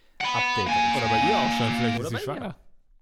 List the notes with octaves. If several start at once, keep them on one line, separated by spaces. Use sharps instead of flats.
F#5 B5
A#3 G#5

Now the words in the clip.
update uns. Oder bei mal. ihr auch schon. Vielleicht Oder ist sie schwanger.